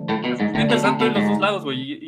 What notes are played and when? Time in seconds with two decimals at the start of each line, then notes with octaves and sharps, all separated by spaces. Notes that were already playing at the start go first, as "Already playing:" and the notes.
Already playing: D3 F3 A3 D4
0.09 A2
0.24 B2
0.40 G#2
0.54 A2 D3 A3 D4
0.70 B2
0.84 C3
1.00 B2
1.15 G#2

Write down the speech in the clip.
que está interesante hoy los dos lados, güey,